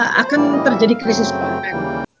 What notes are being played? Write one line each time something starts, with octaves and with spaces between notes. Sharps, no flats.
B4
C5
C#5
A2 E3 G3 A#3 D5
D#5
E5
F5
F#2 C#3 F#3 A3 C4 G5
D#2 C#3 E3 G3 A#3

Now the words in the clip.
akan terjadi krisis pangan.